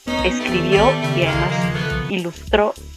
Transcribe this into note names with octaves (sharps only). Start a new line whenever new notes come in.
B3 C#4 D#4
G3 A3
D#3
G3 A3
C#3 G3 A3
G#3 A#3
F3 G#3 A#3
A3 B3